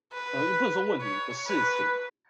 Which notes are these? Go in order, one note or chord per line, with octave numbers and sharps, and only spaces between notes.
B4
C#5
B4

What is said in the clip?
呃，也不能说问题的事情。